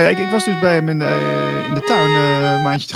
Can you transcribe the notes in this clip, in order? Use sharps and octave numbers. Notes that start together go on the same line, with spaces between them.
F#4
D#4 D#5
G#4 A#5
G5